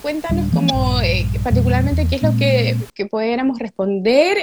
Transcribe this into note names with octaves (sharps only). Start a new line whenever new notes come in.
D1 G3 D4
E3 F3 G#3 A#3
A#1 G2
E2 A#2 G3
E2
A#2 G#3 C4